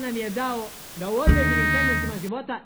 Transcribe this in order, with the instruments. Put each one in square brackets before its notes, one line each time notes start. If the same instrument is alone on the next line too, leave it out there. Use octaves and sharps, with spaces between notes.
[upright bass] D#2 D3 [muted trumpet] D#4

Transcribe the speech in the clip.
nam je dao da u određenim segmentima života